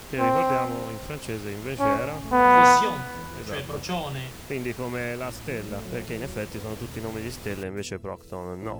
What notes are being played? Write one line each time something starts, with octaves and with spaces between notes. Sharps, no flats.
C4
C#4
B3